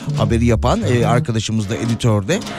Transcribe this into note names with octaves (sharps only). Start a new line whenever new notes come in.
D3
D#2
C#2
G#2
D#3